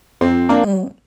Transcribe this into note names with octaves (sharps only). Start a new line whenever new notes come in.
F2 C4
A#3 D4